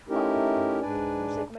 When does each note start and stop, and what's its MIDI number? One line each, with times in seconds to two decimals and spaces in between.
0.09 0.80 57
0.09 0.80 61
0.09 0.80 63
0.09 0.80 64
0.09 0.80 67
0.09 0.80 70
0.81 1.43 44
0.81 1.43 62
0.81 1.43 71
0.81 1.43 74
0.81 1.43 80